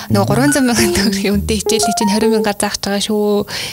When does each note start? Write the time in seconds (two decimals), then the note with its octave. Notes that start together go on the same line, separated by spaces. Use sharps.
0.10 A2
0.29 C#3
0.48 F#6
0.79 F4
0.97 G3
1.34 D#2
1.66 G#4
1.83 F5
2.01 A#5
2.22 A4